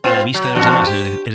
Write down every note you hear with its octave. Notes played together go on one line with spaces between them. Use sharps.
B3 C4 F4
F#3
E2 G2 F#4
G4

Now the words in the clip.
a la vista de los demás. Es,